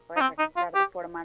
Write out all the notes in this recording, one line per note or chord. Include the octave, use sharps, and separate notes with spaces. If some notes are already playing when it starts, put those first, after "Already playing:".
D#4
C4
D#4
F4
G4